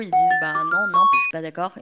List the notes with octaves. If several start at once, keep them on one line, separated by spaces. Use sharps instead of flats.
F#5
A6
D6
F6
C#6
D#7